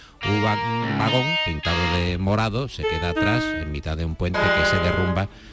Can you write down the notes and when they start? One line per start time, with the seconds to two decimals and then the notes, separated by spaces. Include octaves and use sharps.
0.23 A#3
0.83 C#2
1.08 D#4
1.65 A#3 G#4
2.83 A4
3.16 D#4
4.34 F3 G3 G#3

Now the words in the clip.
un vagón pintado de morado se queda atrás en mitad de un puente que se derrumba